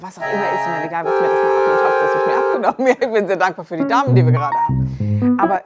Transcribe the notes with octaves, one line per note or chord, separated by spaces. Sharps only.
C#3 D#5 E5 G5 G#5 A#5
G4 A4 A#4 C5 G5 G#5
C#4
B2
C#6
A#5
C2
G#2
B3
E4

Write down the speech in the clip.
was auch immer ist, meine, egal, was mir das mal abnimmt, Hauptsache es mir abgenommen. Ich bin sehr dankbar für die Damen, die wir gerade haben. Aber